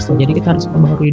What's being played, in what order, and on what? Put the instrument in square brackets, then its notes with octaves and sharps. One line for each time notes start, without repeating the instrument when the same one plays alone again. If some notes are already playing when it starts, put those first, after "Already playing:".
Already playing: [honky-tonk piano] G#2
D#3
G#2
F3
D#2